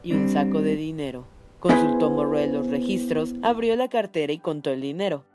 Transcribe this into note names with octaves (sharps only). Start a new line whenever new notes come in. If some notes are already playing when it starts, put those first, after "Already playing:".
G3 C4 D4
B3 E4 G#4 B4 C5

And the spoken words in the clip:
y un saco de dinero. Consultó Morrel los registros, abrió la cartera y contó el dinero.